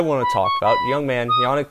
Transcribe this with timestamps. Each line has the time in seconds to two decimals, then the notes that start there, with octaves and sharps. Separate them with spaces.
0.21 B5
0.43 C#6
0.64 B5
1.29 D#6